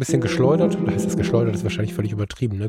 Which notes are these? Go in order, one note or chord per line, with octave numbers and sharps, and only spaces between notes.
E3
F3
E3 G3
G3
F3 G#3
E3 G3
F3 G#3
E3 G3
G3
F3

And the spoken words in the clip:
bisschen geschleudert. Da heißt das geschleudert, das ist wahrscheinlich völlig übertrieben, ne?